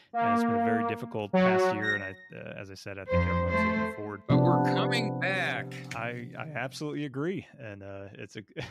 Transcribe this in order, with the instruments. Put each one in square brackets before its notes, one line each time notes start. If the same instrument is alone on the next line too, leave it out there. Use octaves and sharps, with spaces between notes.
[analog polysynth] A#3
F#3
A#6
[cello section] F2 C5
A3 C5
[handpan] C3 F3 B3 D4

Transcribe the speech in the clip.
and it's been a very difficult past year. And I, uh, as I said, I think everyone's looking forward. But we're coming back. I I absolutely agree, and uh, it's a